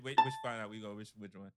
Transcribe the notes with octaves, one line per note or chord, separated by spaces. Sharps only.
A5